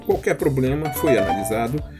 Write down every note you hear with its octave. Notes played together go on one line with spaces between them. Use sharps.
F#5
B4
E5
D5
G5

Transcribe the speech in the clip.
qualquer problema foi analisado